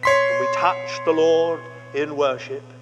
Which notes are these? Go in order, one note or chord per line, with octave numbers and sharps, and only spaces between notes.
C#5 C6 B6